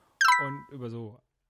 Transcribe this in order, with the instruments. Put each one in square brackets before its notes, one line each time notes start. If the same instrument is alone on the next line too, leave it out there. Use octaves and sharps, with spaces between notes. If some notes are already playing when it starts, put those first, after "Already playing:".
[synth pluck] G6
E6
B5
B6